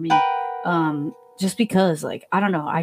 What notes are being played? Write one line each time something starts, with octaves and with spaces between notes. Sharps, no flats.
A#4 B4 F#5 G5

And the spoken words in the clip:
me. Um just because like i don't know. I